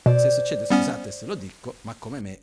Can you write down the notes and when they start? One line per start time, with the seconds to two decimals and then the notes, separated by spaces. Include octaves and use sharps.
0.06 B2 C5 D5 G#5
0.70 G3 B3 C#4